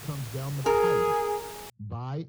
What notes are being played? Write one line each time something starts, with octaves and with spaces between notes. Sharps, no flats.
G#4 A#4